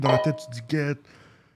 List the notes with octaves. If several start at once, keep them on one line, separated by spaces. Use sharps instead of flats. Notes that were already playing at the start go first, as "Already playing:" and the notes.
D#5 B5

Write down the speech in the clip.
dans la tête. Tu te dis, get.